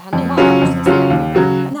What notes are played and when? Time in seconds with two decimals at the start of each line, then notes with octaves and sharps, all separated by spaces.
0.13 F2
0.37 C#3 F#3 C#4 F4
0.62 F2
0.86 C#3 F#3 C#4 F4
1.10 D#2
1.35 C#3 F#3